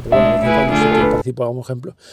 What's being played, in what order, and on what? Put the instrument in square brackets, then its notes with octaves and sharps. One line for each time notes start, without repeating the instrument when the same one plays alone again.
[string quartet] A2 G#3 D4 [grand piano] E5
[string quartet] A3 E4 G#4 B4
D3 A3 D4 F4 G#4
[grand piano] A4
A4
B4